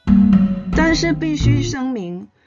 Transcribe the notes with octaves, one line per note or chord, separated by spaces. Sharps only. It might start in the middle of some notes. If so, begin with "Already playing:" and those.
G3 A#3
F#3
D#3 C4
A#2 D3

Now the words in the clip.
但是必须声明。